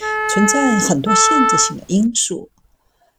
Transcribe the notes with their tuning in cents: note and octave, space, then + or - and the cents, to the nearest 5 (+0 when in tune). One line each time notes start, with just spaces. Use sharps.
A4 -35
A4 +0